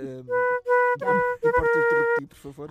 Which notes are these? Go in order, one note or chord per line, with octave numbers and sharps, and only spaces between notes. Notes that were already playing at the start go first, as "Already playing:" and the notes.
B4
B4
C#5
B4
A#4
B4
A#4